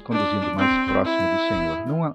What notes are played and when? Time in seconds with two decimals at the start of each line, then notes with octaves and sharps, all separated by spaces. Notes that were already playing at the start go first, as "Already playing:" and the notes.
0.11 D4
0.58 C4
1.05 E4